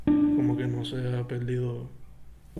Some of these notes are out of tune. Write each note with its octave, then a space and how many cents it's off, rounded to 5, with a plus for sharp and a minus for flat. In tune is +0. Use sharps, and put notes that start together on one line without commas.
D4 +10